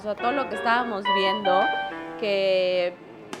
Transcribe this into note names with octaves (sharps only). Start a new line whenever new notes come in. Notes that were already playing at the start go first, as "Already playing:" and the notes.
F3 F#4
C#3 A#3 F#4 G4 C#5
C#5 D5 B5
D4 G5
E3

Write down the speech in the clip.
O sea, todo lo que estábamos viendo, que